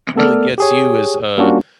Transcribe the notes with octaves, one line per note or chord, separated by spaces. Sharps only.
A3 B3 A4 A#4 D5 F6
G4 G#4 C#5
G3 A#3 C#4 D4 F4 F#4